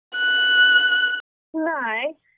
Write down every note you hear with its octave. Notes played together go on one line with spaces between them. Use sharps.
F#6